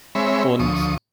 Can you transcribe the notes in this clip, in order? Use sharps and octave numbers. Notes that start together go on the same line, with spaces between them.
G#3 C4 C#5 E5 B5
D2 F3 C#6 D#6